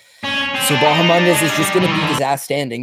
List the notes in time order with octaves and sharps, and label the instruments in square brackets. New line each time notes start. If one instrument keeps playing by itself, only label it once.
[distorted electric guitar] C#4
C4
D4
D#4
D4
G#3
G3
G3
E3
D#3
D3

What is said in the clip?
So Bahamondes is just going to beat his ass standing.